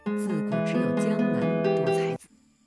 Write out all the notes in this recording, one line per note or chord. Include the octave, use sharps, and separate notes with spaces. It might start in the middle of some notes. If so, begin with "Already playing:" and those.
G#3
G#3
E3
B3
G#3
B3
E3
G4
G4